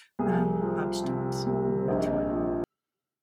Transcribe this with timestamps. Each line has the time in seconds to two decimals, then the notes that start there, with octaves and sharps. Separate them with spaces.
0.19 C2 G#4
0.61 F3
1.03 C3
1.46 C2
1.79 C4
1.88 A#1 D#4
2.31 F3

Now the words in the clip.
ähm, war bestimmt irgendwie toll.